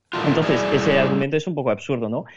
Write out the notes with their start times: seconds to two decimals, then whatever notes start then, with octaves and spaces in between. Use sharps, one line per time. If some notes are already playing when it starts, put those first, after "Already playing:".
0.13 A2 D#3 A3 F4
0.42 G3 A3 E4 G#4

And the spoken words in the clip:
entonces, ese argumento es un poco absurdo, ¿no?